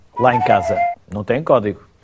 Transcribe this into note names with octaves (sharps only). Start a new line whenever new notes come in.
B5
A5
F#5
F5
E5
F5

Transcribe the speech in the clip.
lá em casa não têm código.